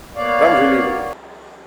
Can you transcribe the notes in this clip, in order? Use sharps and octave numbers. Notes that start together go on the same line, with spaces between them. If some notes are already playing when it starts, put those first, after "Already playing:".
A#3 B3 C#5 D5 F5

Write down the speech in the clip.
Там жили евреи.